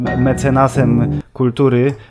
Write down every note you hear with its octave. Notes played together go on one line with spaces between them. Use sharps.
E1 B1 F#5 A#6
D#1 D3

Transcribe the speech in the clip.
mecenasem kultury,